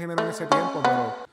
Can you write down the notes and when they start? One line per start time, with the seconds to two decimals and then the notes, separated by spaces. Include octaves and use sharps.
0.18 A3
0.52 C#4
0.84 B3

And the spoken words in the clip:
género en ese tiempo, pero